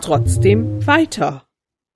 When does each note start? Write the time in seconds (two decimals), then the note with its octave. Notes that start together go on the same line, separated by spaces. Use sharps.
0.15 A#2
0.25 F2
0.35 A#2
0.46 G#2